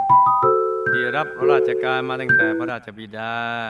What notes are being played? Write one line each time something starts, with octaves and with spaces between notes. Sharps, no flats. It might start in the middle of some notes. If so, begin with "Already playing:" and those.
Already playing: G5
B5
D#6
F#4 A4 C5 E6
G6
F#6
F#4 A4 C5
G6
E4 B4 F#6